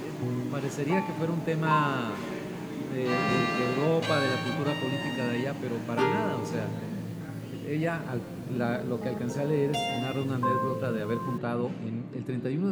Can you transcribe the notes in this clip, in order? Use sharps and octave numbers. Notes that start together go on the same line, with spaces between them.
B2
G#4 G#5 A5
A#5 C6
F4 G4
C#5 G5
A#5
D4 G4 G#4 A#4
G#4 D#5
G#3 C4 A#4
F5
C5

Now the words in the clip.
parecería que fuera un tema de, de- Europa, de la cultura política de allá, pero para nada, o sea, ella, lo que alcancé a leer es narra una anécdota de haber juntado en el 31